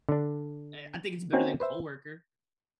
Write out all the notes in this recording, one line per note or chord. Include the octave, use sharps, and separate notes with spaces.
D3 D4
A#3 C4 C#4 D#4 F#4
B4 C5 E5